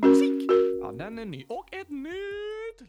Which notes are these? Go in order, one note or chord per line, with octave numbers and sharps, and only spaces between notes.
C#4 F#4 A#4
F#4 A#4